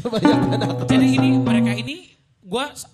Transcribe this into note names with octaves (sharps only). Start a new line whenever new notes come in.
D4
B2 C#4
B2
B2 C4
B2 C4
B2 A#3